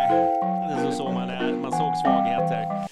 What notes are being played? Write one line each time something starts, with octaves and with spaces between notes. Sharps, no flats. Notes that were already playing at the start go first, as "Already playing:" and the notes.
Already playing: F5 G5
E4 A4 C5
F#3
B3 D4 F4 A#4
F#3
B3 D4 F4 A#4
E3 F#5 G#5
G3 C4 F5 G5
E3
G3